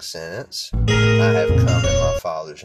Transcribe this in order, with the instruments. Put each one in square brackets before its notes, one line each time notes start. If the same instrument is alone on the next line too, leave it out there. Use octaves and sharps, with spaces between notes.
[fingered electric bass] A1
[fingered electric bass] A2 [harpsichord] G#4 A#4
[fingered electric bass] F2 A#2 C#3
[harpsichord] F5
[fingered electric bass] D#1 [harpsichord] C#5